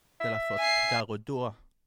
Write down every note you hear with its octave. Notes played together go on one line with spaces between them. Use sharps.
E5
G#5 C7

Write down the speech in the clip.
det er lett for at der og da